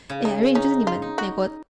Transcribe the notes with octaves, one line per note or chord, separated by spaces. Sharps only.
C#3
D#4
C#4 D#4
F4
D#4
F#4